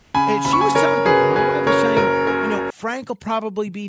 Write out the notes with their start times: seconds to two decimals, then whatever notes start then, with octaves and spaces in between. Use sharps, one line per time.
0.14 C#3 G#5 B5
0.45 F#1 B5
0.53 C#6
0.61 G#5 B5
0.75 F#1 A#4 C#5
1.05 F#2 G#4 B4
1.36 C#3 G#4 B4
1.67 F#1 A#4 C#5
1.97 F#1 A#4
2.27 F#2 A#4